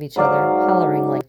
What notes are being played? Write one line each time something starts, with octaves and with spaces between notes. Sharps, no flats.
G#2 F#3 D5 F5